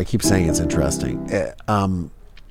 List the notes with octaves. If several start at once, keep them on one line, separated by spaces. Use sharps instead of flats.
C2 B2 E3 E4
D4
C2 C3 E3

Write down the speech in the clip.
I keep saying it's interesting. It, um,